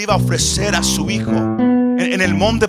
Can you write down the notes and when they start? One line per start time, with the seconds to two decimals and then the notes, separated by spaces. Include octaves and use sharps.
0.10 B1
0.39 D#2
0.56 C2
1.07 A2
1.27 A2
1.59 B3
2.24 G2
2.41 G1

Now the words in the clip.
iba a ofrecer a su hijo en, en el monte